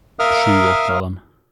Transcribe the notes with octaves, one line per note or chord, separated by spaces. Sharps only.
A#4 E5 F5 D#6 F6